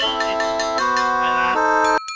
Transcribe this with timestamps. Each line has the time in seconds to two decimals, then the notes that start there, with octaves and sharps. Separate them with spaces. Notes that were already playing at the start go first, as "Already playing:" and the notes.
0.02 C4 E4 A4 E5
0.77 B3 F#4 C5
1.54 D#4 A4 C5